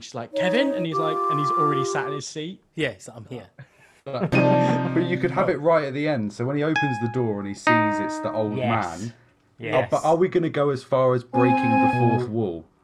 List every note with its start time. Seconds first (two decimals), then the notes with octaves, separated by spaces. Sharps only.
0.32 D#4 C#5
0.92 F4 G4 D6
4.32 C3 F3 G3 D4 D#4 D#7
6.76 G#5
7.67 D#4
11.33 C4 G#5
11.93 B2